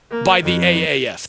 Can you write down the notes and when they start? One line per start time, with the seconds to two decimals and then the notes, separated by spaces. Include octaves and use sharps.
0.11 A#3
0.42 F2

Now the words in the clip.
by the AAF.